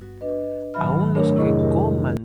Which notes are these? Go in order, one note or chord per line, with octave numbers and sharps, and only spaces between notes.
D4 B4 D#5
G#2 D#3 F#3 E5 B5 F6
A3 D4 A#4 C#5
F2 C3 E4 G#4 D#5 C#6
G4 A#4